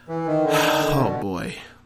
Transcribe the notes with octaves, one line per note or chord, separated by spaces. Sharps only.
E3
D#3
D3
D#3
D3
B2